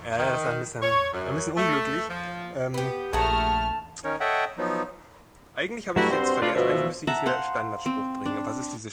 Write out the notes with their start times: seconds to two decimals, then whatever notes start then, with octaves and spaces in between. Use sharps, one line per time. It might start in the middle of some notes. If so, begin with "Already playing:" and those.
0.18 D#3
0.82 C#5
1.12 F#2
1.57 A3
2.09 F3
2.74 B3 G4
3.13 A#1 A3 G#4 F#5 A5 A#5 F6
4.04 D#3 C#4 D#4 A#4 C#5
4.20 A4 C#5 D#5 E5 F#5 G5
4.58 F3 F#3 B3 D#4
5.96 G2 F#3 A3 E4 F#4
6.11 C4 F#4 C5
6.42 A3 D4 F4 B4 D5
6.55 D2 G2 B2 F3 E5
7.07 E5 F#5 A5 A#5
7.26 C5 F5 F#5
7.86 C4
8.25 D4